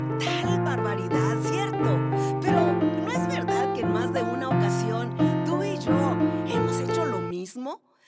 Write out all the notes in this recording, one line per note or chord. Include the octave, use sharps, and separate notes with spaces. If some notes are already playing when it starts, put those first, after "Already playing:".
Already playing: C3 D#3
A4
F4
A#2 F3 F4
A4
C3 D#3 A4
A4
G4
C3 D#3 A4
G4
A2 F3 G4
F4
G4
D#4
A2 F3 F4
G4
A2 F3 F4
F4
C3 F3 F4
C3 F3 D#4
D4
A2 F3 D#4
D#4
A#4
A#2 F3 A4
A4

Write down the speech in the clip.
tal barbaridad, cierto? Pero ¿no es verdad que en más de una ocasión tú y yo hemos hecho lo mismo?